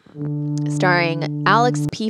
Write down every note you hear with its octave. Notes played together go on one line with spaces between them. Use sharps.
D3
D3